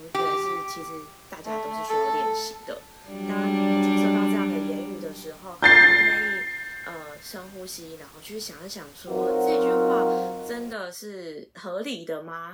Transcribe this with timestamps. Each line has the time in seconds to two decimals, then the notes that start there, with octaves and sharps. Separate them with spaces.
0.15 G4
1.46 A3
1.88 A4
3.08 F#3 G3 D4
5.63 G6 A6 C7
9.09 F#3 C4 D#4 F4 F#4 A#4